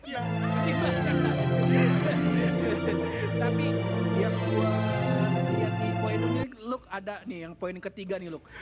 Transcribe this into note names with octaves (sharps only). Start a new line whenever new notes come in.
A2 E3 F5 A5
C5 E5
F2 D3 F3 E5 G5
F2 C3 F3
E2 D3 F3 D5 F5
F2 E3 A#4 D5
A2 E3
A2 F3
A2 F3 C5 E5
E5 G5
E2 C3 F3 F5 A5
A2 F3
A2 E3 A5 C6